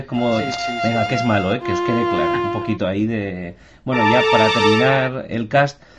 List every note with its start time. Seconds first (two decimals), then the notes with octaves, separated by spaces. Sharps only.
0.17 F5
1.62 F4
3.91 A4 A5 A#5 D6